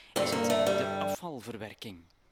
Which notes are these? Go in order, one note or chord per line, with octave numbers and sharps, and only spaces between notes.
G2 D3 C4
A#3
A3
G3